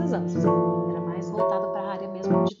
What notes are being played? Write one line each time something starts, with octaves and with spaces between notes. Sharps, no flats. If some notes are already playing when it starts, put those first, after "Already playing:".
Already playing: F3 A4 D5
E3
F3 A4 D5 A5 C#6
G4 C#5 E5 A#5 C#6
G3
F3 G4 C#5 E5 A#5 C#6